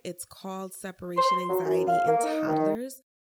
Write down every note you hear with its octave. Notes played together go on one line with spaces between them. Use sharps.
C6
F#3
F#2
F5
A#3
D#4
D#3